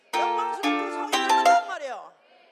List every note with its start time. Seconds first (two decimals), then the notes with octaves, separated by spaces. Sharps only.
0.13 A#3 F4 A4 G5
0.63 D4 F4 A4
1.12 C4 E4 G4 G5
1.29 A5
1.46 F5